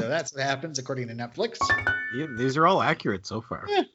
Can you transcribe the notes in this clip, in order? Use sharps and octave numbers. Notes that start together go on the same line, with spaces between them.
C#6
A6
C#7
F#6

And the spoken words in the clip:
So that's what happens according to Netflix. Yeah, These are all accurate so far.